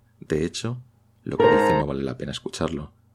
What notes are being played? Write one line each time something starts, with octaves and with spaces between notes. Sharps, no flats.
G#2 A#4 C5 A5 A#5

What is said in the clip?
de hecho, lo que dice no vale la pena escucharlo.